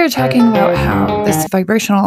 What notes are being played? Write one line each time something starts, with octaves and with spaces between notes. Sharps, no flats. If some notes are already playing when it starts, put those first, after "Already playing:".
C3
A4
F3
C#2
G2
G#3
D#3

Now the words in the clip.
are talking about how this vibrational